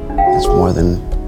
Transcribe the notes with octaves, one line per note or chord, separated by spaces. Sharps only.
D4
F5 G5
F#4
G#4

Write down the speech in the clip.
That's more than